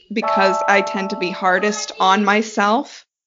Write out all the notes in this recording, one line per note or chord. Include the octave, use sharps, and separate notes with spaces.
D5 E5 G#5 A5 C#6 E6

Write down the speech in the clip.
because I tend to be hardest on myself.